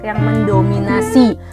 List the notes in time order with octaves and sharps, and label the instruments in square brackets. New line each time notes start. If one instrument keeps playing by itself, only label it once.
[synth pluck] B2 [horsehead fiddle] D4
[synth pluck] B2 [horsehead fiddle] E4
[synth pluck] B3 [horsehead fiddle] A4